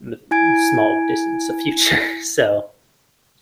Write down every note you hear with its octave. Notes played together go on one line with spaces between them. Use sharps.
E4 G#5 G#6 D7